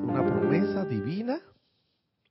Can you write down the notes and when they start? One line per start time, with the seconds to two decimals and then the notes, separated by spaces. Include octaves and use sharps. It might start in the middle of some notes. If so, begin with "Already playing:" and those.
Already playing: G2
0.08 F3 F4
0.19 F4
0.25 G#3 G4
0.42 G2 G4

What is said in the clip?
una promesa divina,